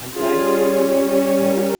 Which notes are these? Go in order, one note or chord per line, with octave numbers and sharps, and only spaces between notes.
G3 C#4 F4 G#4
G4 A#4